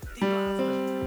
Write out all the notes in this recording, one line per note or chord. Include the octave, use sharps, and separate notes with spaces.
G3
C4